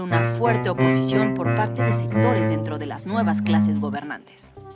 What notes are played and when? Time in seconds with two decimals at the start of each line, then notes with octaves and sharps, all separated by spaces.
0.11 A#2
0.45 B2
0.78 C3
1.12 C3
1.45 A#2
1.79 A#2
2.12 A2
3.12 G#2
3.45 G#2